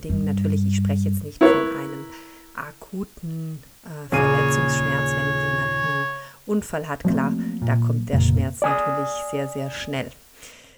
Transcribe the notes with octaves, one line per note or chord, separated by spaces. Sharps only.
G2
E4 A#4 B4 C#5
D#2 A#2 C#3 G#4 C#5 D#7
F3 F#3 A3 A#3 C4
A#2
F1 A#2 C#3 A#3
D5 G#5 D#6